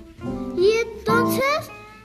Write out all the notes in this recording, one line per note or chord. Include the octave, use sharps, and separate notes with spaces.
B2 G3 C4
A2 E3 G3 C6